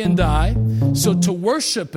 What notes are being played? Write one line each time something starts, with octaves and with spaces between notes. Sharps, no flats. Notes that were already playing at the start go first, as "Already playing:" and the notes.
F3
A1
A2
C#3
F3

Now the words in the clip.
and die. So to worship